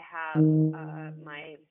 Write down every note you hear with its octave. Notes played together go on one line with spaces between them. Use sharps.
D#3